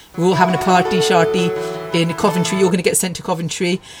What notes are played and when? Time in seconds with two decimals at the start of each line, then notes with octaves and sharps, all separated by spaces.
0.14 F#3
0.32 F#3 E4
0.50 A2 F#4
0.67 F#3 F#4
0.85 A2 A4
1.03 A2
1.21 F#3
1.38 F#3
1.56 E3
1.74 E3
1.92 E3
2.09 E3
2.27 E3 A4
2.45 A2